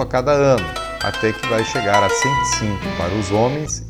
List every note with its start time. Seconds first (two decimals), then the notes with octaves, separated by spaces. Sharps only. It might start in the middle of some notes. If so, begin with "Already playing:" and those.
0.58 F#4
0.76 E5
1.01 G6
1.14 C5
1.43 C4
1.58 A5
1.75 F5
1.94 B5
2.09 A#4
2.22 B5
2.52 E4
2.82 F2 G3 G#3 D5